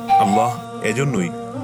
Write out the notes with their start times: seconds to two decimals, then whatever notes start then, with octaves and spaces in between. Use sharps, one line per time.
0.08 G5
0.27 F5
0.30 F#5